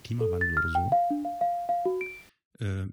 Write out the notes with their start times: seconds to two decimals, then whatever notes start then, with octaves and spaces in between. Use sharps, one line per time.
0.21 A4
0.41 A6
0.57 F6
0.75 G5
0.92 F5
1.10 D4
1.25 F5
1.41 F5
1.69 F5
1.85 F#4
2.01 D7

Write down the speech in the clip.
Klimawandel oder so, äh,